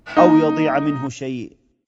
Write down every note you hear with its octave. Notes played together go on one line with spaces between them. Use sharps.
D#4